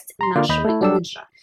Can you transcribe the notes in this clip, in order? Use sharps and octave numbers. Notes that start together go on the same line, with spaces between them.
A#5 C6
D3 A#3 F4 D5
D#2 D#5 B5 G6
A3 E4
F#3 G3 D4 A4 E6